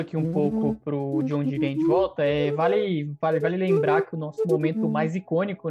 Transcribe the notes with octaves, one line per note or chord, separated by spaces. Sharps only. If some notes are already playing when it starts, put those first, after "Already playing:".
D#3
E3
F#3
G3
A3
D#4
C4
C4
D#4
D#4
E4
F#4
A4
B4
G4
A4
B4
B4
A4
G4
A4
G4
A4
F#4
E4
A3